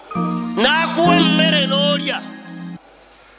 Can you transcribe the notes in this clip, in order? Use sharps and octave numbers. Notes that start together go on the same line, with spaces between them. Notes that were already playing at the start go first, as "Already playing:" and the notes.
D#6
F3 A#3 D#4 D6
F3 G#3 C4 D#4 G#6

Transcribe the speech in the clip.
n'akuwa emmere n'olya